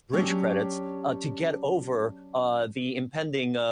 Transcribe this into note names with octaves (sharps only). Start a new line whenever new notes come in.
F#3 C#4 D4 G4 C#5